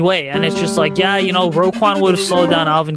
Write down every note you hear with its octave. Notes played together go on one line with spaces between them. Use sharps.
G3 A3
A#3
G3
A3
G3
G3
A#3
G3
A#3
G3
A3
A#3
D4
D4
G3 A4
G4
F4
C4 D#4
D4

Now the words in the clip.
way. And it's just like, yeah, you know, Roquan would have slowed down Alvin